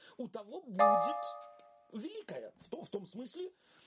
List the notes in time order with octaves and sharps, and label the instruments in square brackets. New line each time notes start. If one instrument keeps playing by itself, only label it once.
[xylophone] D5 F5 G#5 D6 D#6